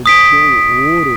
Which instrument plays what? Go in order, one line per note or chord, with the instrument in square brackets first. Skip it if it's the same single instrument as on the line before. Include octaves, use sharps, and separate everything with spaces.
[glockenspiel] D#6 B6 D7